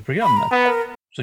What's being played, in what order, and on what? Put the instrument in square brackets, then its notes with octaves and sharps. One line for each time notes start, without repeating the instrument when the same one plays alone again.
[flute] B5
A#5
[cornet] B3 [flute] F#5
[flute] A#4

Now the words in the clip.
programmet. Så